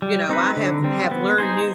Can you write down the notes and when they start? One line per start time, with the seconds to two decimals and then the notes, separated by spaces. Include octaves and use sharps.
0.02 G3
0.29 C4 D#4 B4
0.57 D3
0.84 G3 C4
1.11 B3
1.38 D#4 G#4 C5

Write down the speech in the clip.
You know, I have have learned new